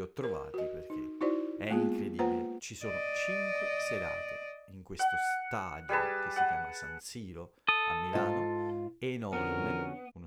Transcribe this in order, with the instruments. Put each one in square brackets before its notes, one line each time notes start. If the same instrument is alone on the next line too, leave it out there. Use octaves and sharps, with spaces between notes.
[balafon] A#4
F#4 D#5
D#4
D#4 E4 F#4 C5 D5
G#3 A#3 B3 F4 G#4
A#3 F4 B4 C5 F#5 A#5
[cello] D5 D#5
[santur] F#5
G3 G#4 B4 A5
F#5
[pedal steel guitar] A4 D#6
[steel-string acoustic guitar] G#2 F4
[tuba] F2 [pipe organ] D3 C#4 F#4 [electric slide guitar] B3 [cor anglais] A#4